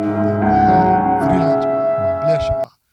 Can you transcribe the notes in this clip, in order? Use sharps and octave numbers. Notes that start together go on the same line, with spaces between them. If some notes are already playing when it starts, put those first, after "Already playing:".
Already playing: G#2 G#3 E5
G#2
C#2 F#5
F#3
C#4
C#3 E5